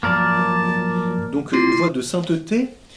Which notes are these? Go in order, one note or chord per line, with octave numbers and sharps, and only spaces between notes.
G#2 F3 F#3 A#3 A#4 D5 A5
A3 E4 F4 C6